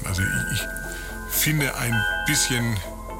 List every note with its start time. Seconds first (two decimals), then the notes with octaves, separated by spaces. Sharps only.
0.18 F#6 G6
1.92 G#5 F#6 G6 E7 G7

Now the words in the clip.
Also ich, ich finde ein bisschen